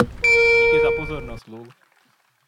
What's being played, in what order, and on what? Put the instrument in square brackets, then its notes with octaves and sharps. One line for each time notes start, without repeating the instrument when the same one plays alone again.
[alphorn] A#4 [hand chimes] D7